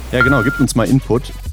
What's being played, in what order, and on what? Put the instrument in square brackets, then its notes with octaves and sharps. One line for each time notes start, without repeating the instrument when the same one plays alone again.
[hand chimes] F6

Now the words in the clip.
Ja, genau. Gebt uns mal Input.